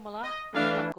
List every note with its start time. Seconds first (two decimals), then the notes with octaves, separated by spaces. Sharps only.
0.23 D#5
0.54 E3 A3 D4 F5